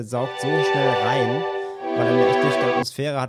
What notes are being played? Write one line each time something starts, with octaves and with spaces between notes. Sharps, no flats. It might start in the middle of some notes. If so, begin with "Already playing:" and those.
G4 B4 D5 F#5 A5
B3 E4 G4 C#5 G5